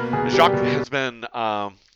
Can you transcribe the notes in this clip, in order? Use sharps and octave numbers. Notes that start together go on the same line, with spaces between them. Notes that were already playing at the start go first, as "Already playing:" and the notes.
Already playing: B2 A#3 A#4 B4
B2 G#4
G3 G4
B2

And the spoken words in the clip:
Jacques has been um,